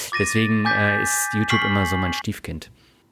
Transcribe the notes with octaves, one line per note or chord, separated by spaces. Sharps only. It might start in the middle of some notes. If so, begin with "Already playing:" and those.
D6 A6 A#6 D#7
G#5 D6 G6 A6 B6
G#5 C#6 F6 B6 C7 F#7